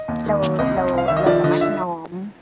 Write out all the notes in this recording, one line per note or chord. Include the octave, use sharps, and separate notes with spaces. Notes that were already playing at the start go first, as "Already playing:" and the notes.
Already playing: D#5
D#2
D#3
D#2
C2 D#5
C2
C2 F5
D#3 E5
D#5
F3 D5
D3 D#5
E5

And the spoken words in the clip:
เราเราเราสามารถน้อม